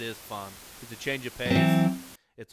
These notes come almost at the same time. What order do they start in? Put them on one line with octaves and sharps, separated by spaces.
F#3 C4 E3